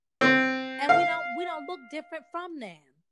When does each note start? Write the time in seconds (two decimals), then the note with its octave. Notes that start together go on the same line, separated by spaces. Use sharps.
0.21 C4
0.89 F5